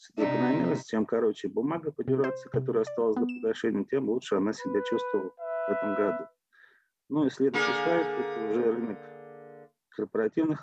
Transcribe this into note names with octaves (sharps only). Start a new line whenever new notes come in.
C3 D4 D#4 D5 E5
C3
C5
C3
D5
B3
E7
B4
B4 E5
D3 A#3 G#4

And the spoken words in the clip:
закономерность, чем короче бумага по дюрации, которая осталась до погашения, тем лучше она себя чувствовала в этом году. Ну и следующий слайд– это уже рынок корпоративных